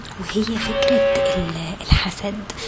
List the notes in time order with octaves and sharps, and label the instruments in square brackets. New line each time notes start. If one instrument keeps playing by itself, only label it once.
[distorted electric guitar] G4 C5 [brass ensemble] C#5